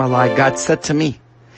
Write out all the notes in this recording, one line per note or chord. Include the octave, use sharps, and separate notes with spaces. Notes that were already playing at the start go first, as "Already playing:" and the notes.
C4 F4 A4 D5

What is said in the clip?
alai, God said to me,